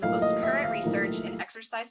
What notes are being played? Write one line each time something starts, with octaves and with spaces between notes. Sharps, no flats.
B1 A2 F3 A#3 F5
D#5
E5
F5
B1 A2 F3 A#3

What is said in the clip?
the most current research in exercise